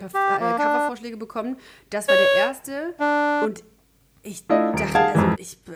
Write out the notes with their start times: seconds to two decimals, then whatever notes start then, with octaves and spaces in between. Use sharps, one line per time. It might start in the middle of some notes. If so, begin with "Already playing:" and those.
0.14 G4
0.41 A#3
0.58 D4
2.08 C#5
3.00 D4
4.49 A3 D4 E4 F4 D#5
4.73 D#1 D7
4.95 G#4 F5 F#5 A5 G#6
5.15 F2 G#2 E3